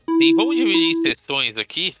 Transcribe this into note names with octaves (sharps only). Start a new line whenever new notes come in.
E4
E4